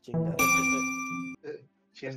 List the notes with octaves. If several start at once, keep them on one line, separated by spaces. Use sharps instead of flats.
E3
C4 D6